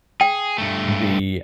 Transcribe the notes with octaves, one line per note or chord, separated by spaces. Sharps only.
G#4 G5
G2 A3